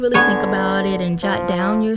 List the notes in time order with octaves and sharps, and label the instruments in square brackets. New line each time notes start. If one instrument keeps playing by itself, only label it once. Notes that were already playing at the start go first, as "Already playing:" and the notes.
[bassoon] D3 [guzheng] B3 C#5 G#5
[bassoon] F3